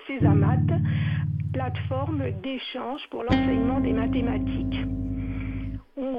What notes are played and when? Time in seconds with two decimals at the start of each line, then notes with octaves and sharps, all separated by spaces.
0.20 F#2 A2 D3 E3
3.29 G#1 F#2 D#3 C4